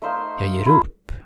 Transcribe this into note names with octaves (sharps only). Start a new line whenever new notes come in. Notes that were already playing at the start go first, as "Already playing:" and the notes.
A3 D#4 C5 F5
E4 F4 A#5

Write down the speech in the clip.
Jag ger upp.